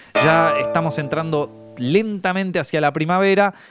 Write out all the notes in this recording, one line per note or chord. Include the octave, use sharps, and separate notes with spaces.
A2 D5 D#5